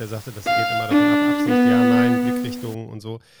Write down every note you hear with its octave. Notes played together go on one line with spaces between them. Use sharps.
F5
D4
B3